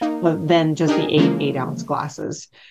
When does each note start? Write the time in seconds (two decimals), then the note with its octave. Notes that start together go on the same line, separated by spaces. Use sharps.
0.01 A#3 D#4
0.87 D4 D#4 G4 G#4 A#4
1.17 C#3 E3 F3 G#3 A#3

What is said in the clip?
uh, than just the eight eight ounce glasses.